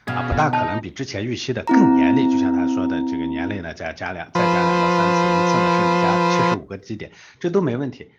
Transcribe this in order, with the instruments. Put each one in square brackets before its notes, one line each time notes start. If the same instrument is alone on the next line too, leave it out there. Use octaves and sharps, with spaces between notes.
[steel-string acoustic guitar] B2 [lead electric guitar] G#4 F5
[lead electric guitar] D#4 [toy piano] A5
[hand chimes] C4 E4 A#5
[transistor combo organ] F3 B4 C5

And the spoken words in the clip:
啊，不大可能比之前预期的更严厉，就像他说的，这个年内呢再加两再加两到三次，一次呢甚至加七十五个基点，这都没问题。